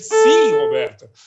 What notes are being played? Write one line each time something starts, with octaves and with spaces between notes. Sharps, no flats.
A4